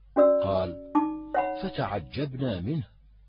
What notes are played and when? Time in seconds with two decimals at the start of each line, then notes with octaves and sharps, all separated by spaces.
0.16 C#4 F#4 D5 E6
0.95 D#4 A5 D6
1.34 C#5 F#5 B5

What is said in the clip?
قال فتعجبنا منه